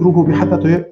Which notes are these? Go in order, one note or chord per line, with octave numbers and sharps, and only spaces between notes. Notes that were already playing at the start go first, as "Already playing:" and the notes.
Already playing: G2
G2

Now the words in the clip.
group هو بحد ذاته